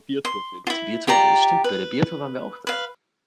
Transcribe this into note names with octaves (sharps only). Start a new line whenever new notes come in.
C6
E4 F4
F4 G4 D5 A#5
B4
B4 F5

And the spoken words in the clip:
Biertour, Felix. Die Biertour, es stimmt, bei der Biertour waren wir auch da.